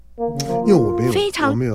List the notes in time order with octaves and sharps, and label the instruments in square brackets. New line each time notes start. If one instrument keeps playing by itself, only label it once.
[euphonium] A#3
[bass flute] D#3
C#3
[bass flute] F3 [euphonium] A#3
[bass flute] F4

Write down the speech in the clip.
因为我没有非常没有。